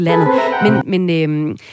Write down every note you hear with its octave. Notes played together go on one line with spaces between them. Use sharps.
G#4 A4 B4
C4 B4
E5 A#5
F#5 G5
C3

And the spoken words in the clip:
landet. Men, men øh,